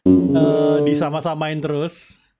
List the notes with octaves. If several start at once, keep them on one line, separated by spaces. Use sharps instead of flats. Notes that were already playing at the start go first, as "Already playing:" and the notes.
F#2
F2
C#3
D3